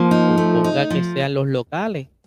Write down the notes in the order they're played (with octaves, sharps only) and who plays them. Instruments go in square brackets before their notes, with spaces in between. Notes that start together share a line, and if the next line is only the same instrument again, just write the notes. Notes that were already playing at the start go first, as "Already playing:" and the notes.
Already playing: [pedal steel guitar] F3 [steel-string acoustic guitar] A#3
[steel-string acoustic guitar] D#4
A3
D#4
F3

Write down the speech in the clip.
o ponga que sean los locales